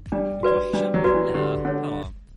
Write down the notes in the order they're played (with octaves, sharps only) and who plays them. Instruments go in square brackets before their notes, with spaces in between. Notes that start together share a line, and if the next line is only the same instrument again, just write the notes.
[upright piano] G3 [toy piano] D4
[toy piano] F#4 B4 D5
[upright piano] G3 [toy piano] D4
[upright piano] F#3
[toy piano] F#4 B4 D5
[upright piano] E3
[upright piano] D3 [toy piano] G4
[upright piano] D3 [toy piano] C#5 F#5